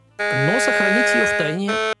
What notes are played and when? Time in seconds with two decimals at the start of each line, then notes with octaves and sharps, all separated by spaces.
0.20 G#3
1.68 A3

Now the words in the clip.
Но сохранить ее в тайне